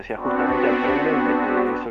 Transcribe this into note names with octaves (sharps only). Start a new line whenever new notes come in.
B3 C4 D4 F#4